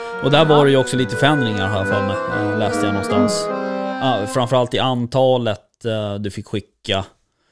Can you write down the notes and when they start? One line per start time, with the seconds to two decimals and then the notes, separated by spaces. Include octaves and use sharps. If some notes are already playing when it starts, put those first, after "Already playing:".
Already playing: A#3 A#4
0.13 F#3
0.32 G2 B3 B4
0.52 B3
0.73 F#3
0.91 G2
1.12 D3
1.31 D3
1.51 B3
1.71 G2
1.90 C4 C5
2.10 E3
2.30 G#2 B3 B4
2.49 A3
2.69 G#2 A#3 A#4
2.89 E3
3.09 G#2 G#3 G#4
3.29 E3
3.48 G3 C4 C5